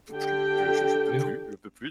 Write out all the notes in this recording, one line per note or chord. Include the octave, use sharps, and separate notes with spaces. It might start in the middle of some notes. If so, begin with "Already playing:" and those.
D3 G4 G5